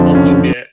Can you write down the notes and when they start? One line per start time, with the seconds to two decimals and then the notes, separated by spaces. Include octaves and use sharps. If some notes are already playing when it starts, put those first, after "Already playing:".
Already playing: F2 D3 F3
0.15 C#4